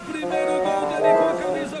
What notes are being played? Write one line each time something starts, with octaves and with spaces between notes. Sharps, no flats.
F3
F#3 B4 D#5 F#5
G3
D3
D#3 G#4 C5 E5 A5
E3
F3
F#3
C#3